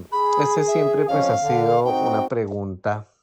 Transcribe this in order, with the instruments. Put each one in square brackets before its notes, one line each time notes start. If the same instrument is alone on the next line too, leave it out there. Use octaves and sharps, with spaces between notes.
[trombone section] G#4 [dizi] B5
[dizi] E5
[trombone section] F2 C#4 [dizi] F5
[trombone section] D3
[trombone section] C4 D#4 F#4 [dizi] G5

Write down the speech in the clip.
este siempre pues ha sido una pregunta